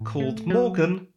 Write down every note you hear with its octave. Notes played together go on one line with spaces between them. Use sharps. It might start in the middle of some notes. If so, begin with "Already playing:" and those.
Already playing: A2
A3
F#3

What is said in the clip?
called Morgan